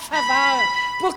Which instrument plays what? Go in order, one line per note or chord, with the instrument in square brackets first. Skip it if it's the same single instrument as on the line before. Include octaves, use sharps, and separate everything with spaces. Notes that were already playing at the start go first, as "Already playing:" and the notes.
[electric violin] B5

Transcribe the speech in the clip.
faveur, pour